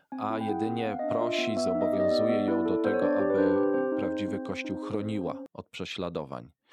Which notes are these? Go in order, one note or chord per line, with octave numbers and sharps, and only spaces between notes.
C4 G#5
E4
G5
G#4 F#5
C4
F#5
B3 F5
D4 D#5
E5
F4
E5
B3
B3 E5
D#4
D#5
G4
D#5
D5
B3
B3
E4
A4
B3 C5
C#5
D4 D5
G4
B4
D4 C5
G4
C4 C5
D#4
G#4
C4
C4
D#4
G#4
C4
C#4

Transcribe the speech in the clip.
a jedynie prosi, zobowiązuje ją do tego, aby prawdziwy Kościół chroniła od prześladowań.